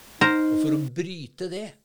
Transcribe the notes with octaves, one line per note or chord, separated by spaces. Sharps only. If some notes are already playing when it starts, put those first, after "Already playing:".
D#4 A#4 C5 A#5